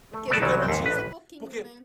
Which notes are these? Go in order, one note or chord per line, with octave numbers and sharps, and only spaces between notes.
A3
A3 B3 D5 D#5 A5
C2 D#3 E3 F#3
D#2 G#2
A1 B4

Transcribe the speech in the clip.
Porque eu jornal não tem que tinha. ser pouquinho, porque, né?